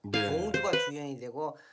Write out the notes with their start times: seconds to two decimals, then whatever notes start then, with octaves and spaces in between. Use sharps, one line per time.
0.14 F5
0.54 C5
0.73 B4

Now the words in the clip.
네. 공주가 주연이 되고